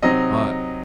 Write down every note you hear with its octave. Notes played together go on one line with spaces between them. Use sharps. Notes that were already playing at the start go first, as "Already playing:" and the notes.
C3 F#3 C4 D#4 D#5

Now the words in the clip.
はい。